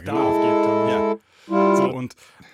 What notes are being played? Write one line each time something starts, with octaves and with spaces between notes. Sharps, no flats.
G#3 E4 A4
G3 E4 F4